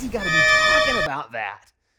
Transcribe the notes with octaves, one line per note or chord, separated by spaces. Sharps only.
D#5 D6 A6